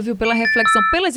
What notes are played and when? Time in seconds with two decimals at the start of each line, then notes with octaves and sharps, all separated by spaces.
0.25 D7
0.45 A6
0.65 E6